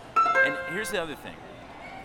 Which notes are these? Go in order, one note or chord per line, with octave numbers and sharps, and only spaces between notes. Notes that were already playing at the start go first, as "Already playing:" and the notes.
E6
F5
C5